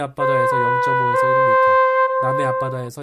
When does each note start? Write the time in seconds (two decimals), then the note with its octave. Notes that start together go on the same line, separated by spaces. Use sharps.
0.20 C5
0.51 B4
1.14 C5
2.08 C5